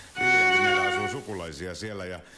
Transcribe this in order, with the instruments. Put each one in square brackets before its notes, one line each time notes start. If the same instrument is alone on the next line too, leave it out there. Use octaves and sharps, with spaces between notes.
[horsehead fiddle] F#4 F#5